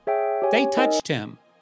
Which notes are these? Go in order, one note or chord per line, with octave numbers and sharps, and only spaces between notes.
G#4 C#5 E5 G5
G4 C#5 G#5
D#4 A#4 D#5 G#5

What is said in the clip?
They touched him.